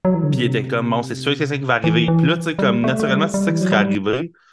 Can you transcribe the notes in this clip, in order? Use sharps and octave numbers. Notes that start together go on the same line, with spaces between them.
F#3
E3
D3
C3
E3
E3
G3
A3
A3
G3
G3
E3
F#3
G3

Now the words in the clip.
puis elle était comme, bon, c'est sûr que c'est ça qui va arriver. Puis là, tu sais, comme naturellement, c'est ça qui serait arrivé.